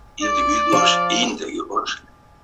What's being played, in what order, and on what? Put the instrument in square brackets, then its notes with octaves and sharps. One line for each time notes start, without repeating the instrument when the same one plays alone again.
[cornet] D5
[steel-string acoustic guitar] F3 F5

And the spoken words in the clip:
individuos íntegros,